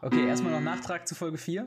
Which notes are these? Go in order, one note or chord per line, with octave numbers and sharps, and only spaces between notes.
B2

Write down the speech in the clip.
Okay, erstmal noch Nachtrag zu Folge 4.